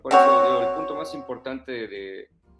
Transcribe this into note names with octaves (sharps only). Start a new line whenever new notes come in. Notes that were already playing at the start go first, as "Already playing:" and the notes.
C4 F#4 C#5